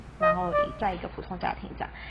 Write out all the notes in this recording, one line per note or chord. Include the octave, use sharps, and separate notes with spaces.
D#5
D5